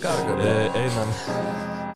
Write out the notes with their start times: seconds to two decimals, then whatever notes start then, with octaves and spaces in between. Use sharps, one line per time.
0.08 F2 C#3 F#3 A#4
0.29 C5
0.47 C#5
1.27 F2 C3 F3 G#3